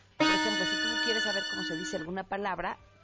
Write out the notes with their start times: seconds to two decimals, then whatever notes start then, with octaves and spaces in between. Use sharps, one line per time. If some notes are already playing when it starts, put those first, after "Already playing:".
0.20 D#4 F#6 A6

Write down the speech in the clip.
Por ejemplo, si tú quieres saber cómo se dice alguna palabra,